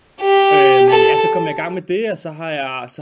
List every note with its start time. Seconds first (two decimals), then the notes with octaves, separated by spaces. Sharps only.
0.21 G4
0.90 A4